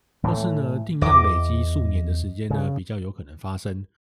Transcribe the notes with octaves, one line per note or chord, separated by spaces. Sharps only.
A2 E3 A3
E2 D#5 D6 D#6
C#3